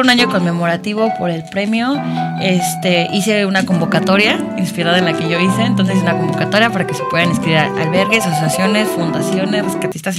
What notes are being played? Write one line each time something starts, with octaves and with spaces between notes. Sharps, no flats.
D3 F#3 C4 A4
E5
F#5
E3 B3 G5
F#5
G5
F#5
E5
F#5
E5
A2 G3 C4 D5
F#4
D4
E4
D4
G4
F#4
E4
G4
A4
C5
B2 G3 C4
B4
E4
F#4
E4
F#4
F#4
G4
B4
C5
C3 G3 C4 D5
B4
G4
B4
C5
E5
G5
F#5
E5
C5
A4
F#4
E4
E3 G3 B3 D4
E4
G4
F#4
D4
F#4
E4
F#4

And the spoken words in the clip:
un año conmemorativo por el premio, este, hice una convocatoria inspirada en la que yo hice. Entonces, una convocatoria para que se puedan inscribir a albergues, asociaciones, fundaciones, rescatistas